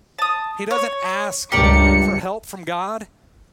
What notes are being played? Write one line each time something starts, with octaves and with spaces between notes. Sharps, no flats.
A5 D#6
C#5
C#2 G2 G4 A#4 D5 C#7